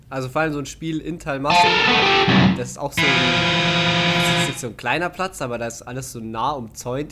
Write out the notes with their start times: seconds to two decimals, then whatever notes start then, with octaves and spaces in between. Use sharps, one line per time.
1.50 F5 A5
1.64 A4 A#4
1.87 A3 B3
2.02 G4 A4
2.28 C2 F#2
2.98 E3 F3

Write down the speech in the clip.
Also vor allem so ein Spiel in Talmassing, das ist auch so ein, ja, ist jetzt nicht so ein kleiner Platz, aber da ist alles so nah umzäunt